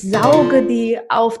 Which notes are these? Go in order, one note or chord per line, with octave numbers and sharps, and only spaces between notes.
D#3
D3
F3